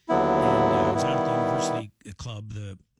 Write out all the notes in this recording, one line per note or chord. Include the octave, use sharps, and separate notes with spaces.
D#2 D3 F#3 B3 E4
D#3 G3 B3 E4